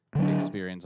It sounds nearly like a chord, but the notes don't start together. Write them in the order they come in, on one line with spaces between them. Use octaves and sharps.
D3 F#3 D4